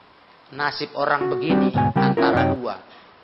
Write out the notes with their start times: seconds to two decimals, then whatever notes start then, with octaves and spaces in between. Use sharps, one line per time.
1.21 F#4
1.50 G3 C4 D4 F#4 G4
1.74 D2 G#2 B2 C#5 G#5
1.96 C#3 G3 C4 G4 A#4 G5
2.17 C#4 E4 F4 A#4
2.34 F#2 C3 F#3 D#4 G4 G5